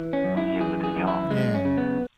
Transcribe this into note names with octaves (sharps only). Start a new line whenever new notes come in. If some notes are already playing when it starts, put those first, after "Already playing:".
Already playing: E3
C#4
F#2
E4
E3 G#4
G#4
F#2
E4
F#2 G#3
C#4
C#3
B3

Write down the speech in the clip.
문제거든요. 예.